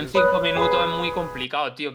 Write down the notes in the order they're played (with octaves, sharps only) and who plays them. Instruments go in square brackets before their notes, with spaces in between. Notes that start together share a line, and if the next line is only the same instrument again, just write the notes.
[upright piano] B4 [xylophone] C#5 B5 D#6 F#6
[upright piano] G#4
B4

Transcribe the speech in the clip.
En cinco minutos es muy complicado, tío.